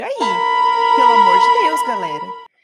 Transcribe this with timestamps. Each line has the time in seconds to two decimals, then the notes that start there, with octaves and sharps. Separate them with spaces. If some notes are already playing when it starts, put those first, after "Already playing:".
0.17 A#4 B5